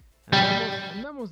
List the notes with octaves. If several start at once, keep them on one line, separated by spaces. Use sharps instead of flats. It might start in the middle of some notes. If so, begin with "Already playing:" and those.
G3